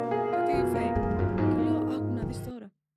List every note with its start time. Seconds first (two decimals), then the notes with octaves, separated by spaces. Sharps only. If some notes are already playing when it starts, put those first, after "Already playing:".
Already playing: B2 A#3
0.11 G#4
0.33 F4
0.53 F2 B2
0.74 A#3
0.95 G#2 G#4
1.03 F#2
1.11 F2
1.16 F#2 F4
1.29 F#2
1.37 G#2 B2
1.58 A#3
1.80 G#4
2.00 F4
2.22 F2 D#3